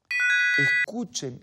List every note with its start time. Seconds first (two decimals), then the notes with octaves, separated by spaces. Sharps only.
0.11 B6 D#7
0.20 F#6
0.30 G#6
0.39 B6
0.54 B6
0.68 B6